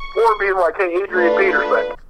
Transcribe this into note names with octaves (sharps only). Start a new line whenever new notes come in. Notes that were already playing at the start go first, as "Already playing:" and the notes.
Already playing: C#6
A3 D4 F4 B4
B4